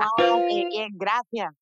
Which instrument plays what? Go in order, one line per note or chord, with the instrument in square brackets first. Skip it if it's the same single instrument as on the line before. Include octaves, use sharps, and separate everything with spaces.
[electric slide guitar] F4 [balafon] B4 C5 F5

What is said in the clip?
qué bien, gracias.